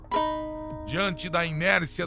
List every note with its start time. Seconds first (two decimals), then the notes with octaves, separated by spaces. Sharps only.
0.11 D#4 A#4 B5